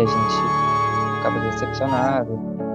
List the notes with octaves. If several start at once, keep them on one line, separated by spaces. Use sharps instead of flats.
G#4 C#6
A#5
G#5